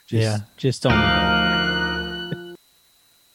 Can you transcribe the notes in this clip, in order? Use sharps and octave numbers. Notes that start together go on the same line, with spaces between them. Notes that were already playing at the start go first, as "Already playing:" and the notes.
D2 F3 D#4 A#4 F5 D6 F#6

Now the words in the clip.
Just, yeah. just only Baltimore.